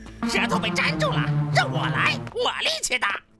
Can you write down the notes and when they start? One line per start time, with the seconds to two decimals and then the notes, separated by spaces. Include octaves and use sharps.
0.23 A#3
0.37 G3
0.51 F3
0.66 F3
0.88 D#3
0.98 D#3
1.09 D3
1.53 C3
1.74 D#3
1.96 A#2